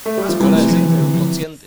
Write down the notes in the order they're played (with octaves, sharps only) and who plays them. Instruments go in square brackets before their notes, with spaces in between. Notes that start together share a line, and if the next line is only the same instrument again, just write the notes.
[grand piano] A3
G3
F3
[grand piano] C3 E3 [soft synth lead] G3
[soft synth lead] A3
F3
[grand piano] C3 [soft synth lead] E3
[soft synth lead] D3
F3